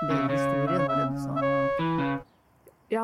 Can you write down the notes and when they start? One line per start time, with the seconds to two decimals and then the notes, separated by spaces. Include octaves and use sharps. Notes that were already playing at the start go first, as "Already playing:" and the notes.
Already playing: E5
0.10 C#3
0.29 C#3 C#5
0.67 E5
0.79 C#5
0.89 E5
1.36 E5
1.42 C#5
1.79 E3 B4
1.98 C#3